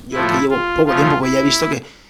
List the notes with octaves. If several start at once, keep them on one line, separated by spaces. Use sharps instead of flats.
A2 F3 A3 E4
F4
C#3 F3 A3 F4
E4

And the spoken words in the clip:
Yo que llevo poco tiempo, pues ya he visto que